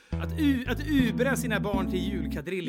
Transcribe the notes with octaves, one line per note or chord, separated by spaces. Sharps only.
E2
G#1
D2 E3 A#3 B3
C2 A3 C4 C#4